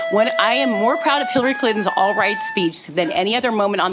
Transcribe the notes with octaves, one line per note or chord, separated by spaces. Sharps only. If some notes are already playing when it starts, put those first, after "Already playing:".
Already playing: E5
F#5
G#5
A5
G#5
A5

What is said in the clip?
When I am more proud of Hillary Clinton's alt-right speech than any other moment on